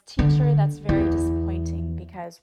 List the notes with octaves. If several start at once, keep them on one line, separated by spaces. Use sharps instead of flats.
D3
E2